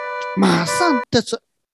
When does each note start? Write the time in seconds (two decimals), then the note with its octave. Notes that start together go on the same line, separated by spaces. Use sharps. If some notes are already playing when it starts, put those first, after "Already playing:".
Already playing: B4 D5
0.52 C5 E5
0.67 B4 D5